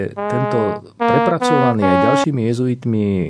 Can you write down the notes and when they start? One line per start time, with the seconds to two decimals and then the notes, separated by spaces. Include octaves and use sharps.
0.17 G#3
1.01 A#3
1.41 B3
1.83 C#4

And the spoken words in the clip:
tento prepracovaný aj ďalšími jezuitmi